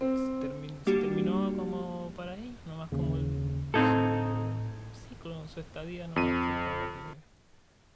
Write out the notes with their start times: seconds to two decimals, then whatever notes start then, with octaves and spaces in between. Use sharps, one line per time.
0.01 C4
0.87 G3 A#3 D4 F#4 G4
2.92 D#2 C#3
3.74 A2 C4 D#4 A4 G#6
6.16 F2 D#7